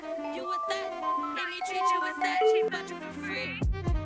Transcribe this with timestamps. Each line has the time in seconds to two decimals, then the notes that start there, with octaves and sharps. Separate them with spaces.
0.05 E5
0.24 A5
0.44 D6
0.63 E5
0.84 F#5
1.03 C6
1.23 E6
1.43 G6
1.61 F#5
1.81 C6
2.01 F#6
2.21 F#5
2.41 A4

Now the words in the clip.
You a thot, and he treat you as such. He fuck you for free.